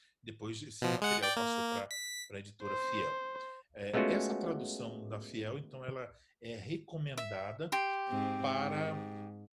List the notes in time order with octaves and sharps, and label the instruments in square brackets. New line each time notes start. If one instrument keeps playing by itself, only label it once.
[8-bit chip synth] B2 F3
G#3 F#5 C#7
D5 G5
A#3
B6
[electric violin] C5
[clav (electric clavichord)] G#3 A3 B3 C#4 F4 F#4
[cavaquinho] E5
G4 C6
[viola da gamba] G#2 C4
G#2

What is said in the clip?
Depois esse material passou para a editora Fiel. É, essa tradução da Fiel, então, ela é recomendada para